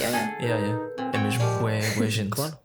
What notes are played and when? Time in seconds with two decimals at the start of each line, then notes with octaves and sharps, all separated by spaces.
0.13 D3 G#4 A4
0.42 D#4 A#4 B4 G6
0.98 A#2 C4
1.13 C4 F#4 C#5 G5
1.40 F3 G#3 G4 A#4 D5 F5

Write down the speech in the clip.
Yeah, yeah. Yeah, yeah. É mesmo bué, bué gente Claro.